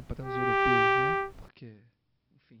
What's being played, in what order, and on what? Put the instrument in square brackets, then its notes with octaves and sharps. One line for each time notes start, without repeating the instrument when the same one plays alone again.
[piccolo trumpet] G4